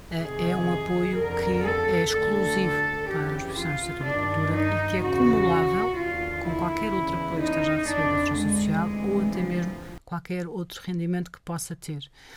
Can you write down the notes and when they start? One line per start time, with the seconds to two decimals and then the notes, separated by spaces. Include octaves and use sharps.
0.18 F2 C3 D#3 G#4
1.14 F2 D3 A#4
1.63 A4
2.11 D2 D3 A4
3.07 F2 C#3 E3 G4
3.55 F4
4.04 G2 D#3 D4
4.51 D#4
4.99 E2 C#3 E3 F#4
5.96 D#2 D3 F4
6.44 E4
6.92 E2 C#3 E3
7.40 D#4
7.88 F2 D3 D4
8.36 G#3
8.85 D2 C3 E3
9.32 F3